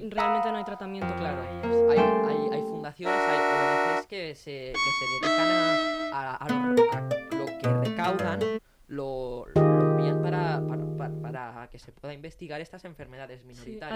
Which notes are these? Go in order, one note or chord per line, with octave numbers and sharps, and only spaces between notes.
F5 F#5 A#5 B5 D#6 E6
F2
A#3
G3 A3 C#4 A4 G5 C6
D4 F#4 A#4 E5
C#6
D#4 E5
B3
A#4
C3
D5
E4
E5
B2
A3
F3
G2
A3
D#3 F4 G4 G#4 D#5